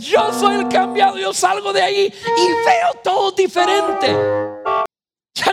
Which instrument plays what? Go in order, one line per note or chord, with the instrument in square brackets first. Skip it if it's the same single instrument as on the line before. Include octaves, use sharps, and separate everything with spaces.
[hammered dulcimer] B2 A#3 A5 D6
[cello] A#4
[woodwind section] E4 G#5 D#6
G4
G#2
G4 A4 E5 F5 C#6 D6